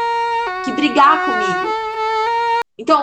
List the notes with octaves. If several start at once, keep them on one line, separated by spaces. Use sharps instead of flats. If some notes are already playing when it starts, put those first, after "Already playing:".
Already playing: A#4
F#4
F#4
A4
A4
A#4